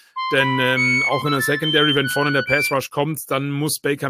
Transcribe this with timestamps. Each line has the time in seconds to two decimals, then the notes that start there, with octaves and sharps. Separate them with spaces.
0.16 C6
0.39 B5
0.76 C#7
1.10 C6
1.25 E6
1.39 A6
1.63 G7
2.04 F#6
2.47 D7